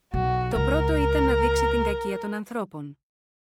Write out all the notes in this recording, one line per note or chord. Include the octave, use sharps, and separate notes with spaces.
B1 F#4
C#2 A#4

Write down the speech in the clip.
Το πρώτο ήταν να δείξει την κακία των ανθρώπων.